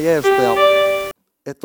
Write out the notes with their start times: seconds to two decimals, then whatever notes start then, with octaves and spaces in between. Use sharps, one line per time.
0.24 G4
0.57 D5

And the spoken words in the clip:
Jeesusta ja et